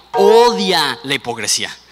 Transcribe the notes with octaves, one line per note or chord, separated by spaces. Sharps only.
A#4 F#5 A#5